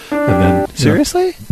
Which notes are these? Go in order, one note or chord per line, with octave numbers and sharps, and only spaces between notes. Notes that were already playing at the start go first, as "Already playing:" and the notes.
D4
G4
G4